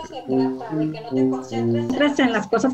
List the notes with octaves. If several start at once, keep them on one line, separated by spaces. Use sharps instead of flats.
C3
D#3
C3
A#2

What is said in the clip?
concentres en las cosas